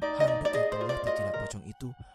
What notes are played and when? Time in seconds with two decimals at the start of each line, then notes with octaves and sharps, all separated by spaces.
0.01 D#4 D5
0.20 D#5
0.27 D#4 D5
0.45 D5
0.54 G#4 D#5
0.72 C5
0.81 F4
0.89 D5
1.07 F4 D#5
1.34 A#4